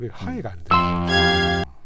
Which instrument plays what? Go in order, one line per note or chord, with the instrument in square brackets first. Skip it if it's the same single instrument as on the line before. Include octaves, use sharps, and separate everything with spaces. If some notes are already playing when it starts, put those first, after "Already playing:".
[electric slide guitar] F2 [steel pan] C6 E6
[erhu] G4 [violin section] F5 G#6